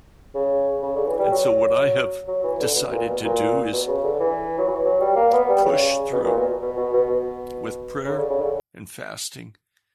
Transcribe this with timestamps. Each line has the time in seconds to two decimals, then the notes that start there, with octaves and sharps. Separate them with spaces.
0.35 C#3
0.83 C#3
0.96 D3
1.07 E3
1.19 G3
1.32 F#3
2.28 F#3
2.43 E3
2.60 D3
2.76 B2
2.92 A#2
3.08 B2
3.24 A#2
3.73 B2
3.88 C#3
4.04 D3
4.20 E3
4.58 F#3
4.68 E3
4.85 F#3
5.00 G3
5.16 A#3
5.33 B3
5.49 G3
5.64 C#3
6.12 B2
6.25 A#2
6.37 B2
6.62 B2
6.77 B2
6.93 B2
7.09 B2
8.05 C#3
8.18 D3
8.30 C#3
8.41 D3